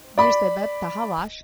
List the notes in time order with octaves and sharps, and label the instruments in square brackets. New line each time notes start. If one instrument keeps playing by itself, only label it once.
[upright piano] D5 B5